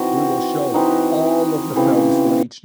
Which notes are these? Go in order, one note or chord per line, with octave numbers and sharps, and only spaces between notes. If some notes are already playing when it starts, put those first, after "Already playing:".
Already playing: E3 C4 D#4 F#4
E3 C4 D#4
C#3 E3 C4